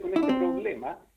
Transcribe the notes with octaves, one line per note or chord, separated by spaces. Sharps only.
E4
D4
C4